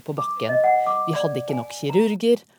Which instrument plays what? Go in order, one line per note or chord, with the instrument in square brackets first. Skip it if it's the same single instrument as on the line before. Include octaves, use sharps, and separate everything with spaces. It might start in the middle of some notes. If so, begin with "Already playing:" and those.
[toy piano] D6
D#5
F#5
D6
D5
G#5
A#5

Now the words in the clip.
på bakken. Vi hadde ikke nok kirurger.